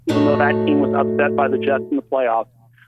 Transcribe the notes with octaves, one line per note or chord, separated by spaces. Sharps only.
F#2 A2 A3 D#4 F#4 C#5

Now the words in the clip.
even though that team was upset by the Jets in the playoffs,